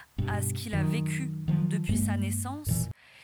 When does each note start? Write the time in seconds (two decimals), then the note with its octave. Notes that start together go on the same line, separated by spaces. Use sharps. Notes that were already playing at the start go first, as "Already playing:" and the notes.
0.18 G2 B2
0.73 F#2 D#3
1.48 D#3 F3 F#3
1.89 G2 G#3 A#3
2.66 F#2 A#2 E3